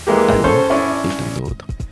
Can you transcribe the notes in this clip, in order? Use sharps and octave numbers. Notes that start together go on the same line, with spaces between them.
E3 G#3 A#3 G4
C#4 A4 C5
C#4 D4 E4